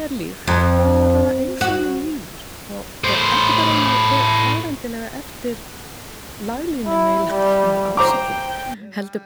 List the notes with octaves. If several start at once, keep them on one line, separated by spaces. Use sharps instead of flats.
F2
F#4
A2 C5
E4
G3
C5 G5 A#5 D6